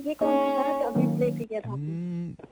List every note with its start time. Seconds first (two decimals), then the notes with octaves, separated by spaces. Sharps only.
0.21 A#3 C#4 D#4 G#4 C#5
0.95 D#3 F#3 A#3 C#4